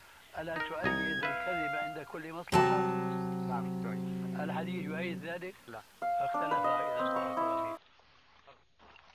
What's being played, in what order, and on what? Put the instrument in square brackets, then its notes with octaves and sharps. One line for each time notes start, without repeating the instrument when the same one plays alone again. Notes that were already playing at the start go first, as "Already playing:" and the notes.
[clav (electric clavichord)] D#4 A#4
[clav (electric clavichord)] C2 D#5 A#5 [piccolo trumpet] G#6
[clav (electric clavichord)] B4 E5 [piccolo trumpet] F5
[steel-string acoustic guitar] C3 F#3 A5
[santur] F5
D4
B4
D#5
C4
C#6
E4